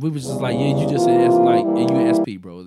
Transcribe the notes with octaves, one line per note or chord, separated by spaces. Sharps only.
E2 C#3 G3
C3 E3 A#3 F4
E3 G3 A#3 E4